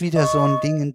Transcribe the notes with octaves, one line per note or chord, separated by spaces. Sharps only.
D#5 C#6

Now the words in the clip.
wieder so ein Ding,